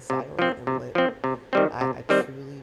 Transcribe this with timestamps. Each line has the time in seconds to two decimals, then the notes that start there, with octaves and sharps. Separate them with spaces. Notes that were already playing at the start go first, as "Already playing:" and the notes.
0.10 C3
0.39 F3 C4
0.67 C3
0.95 F3 C4
1.24 C3
1.53 D#3 G3 C4
1.81 C3
2.09 D#3 G3 C4